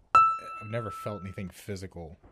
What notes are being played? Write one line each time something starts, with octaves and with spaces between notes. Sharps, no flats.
E6